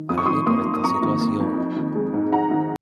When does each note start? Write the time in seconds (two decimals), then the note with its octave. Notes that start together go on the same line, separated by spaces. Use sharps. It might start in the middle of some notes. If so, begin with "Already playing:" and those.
Already playing: D#3
0.09 F2 D#6
0.18 C#6
0.26 D#3 C6 D#6
0.46 A#3 C6 D#6
0.65 F2
0.74 D#6
0.84 F2 A#5 C#6
1.03 D#3
1.21 A#3
1.40 F2
1.58 D#4
1.76 D#3
1.96 G#3
2.14 G#2
2.32 D#4 F#5 A#5
2.51 D#3